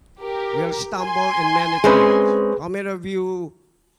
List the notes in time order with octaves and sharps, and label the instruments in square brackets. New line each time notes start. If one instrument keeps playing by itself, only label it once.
[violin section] G4 A#4
G#5 C6
[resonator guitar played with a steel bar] G#3 C4 C#4 [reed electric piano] G#4 B4